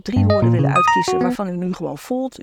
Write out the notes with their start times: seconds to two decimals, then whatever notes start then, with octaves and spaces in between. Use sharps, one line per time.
0.16 G2
0.30 D#5
0.42 A#2
0.59 C#3
0.76 D#6
0.88 A#5
1.08 F#4
1.21 B3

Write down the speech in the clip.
Drie woorden willen uitkiezen waarvan u nu gewoon voelt.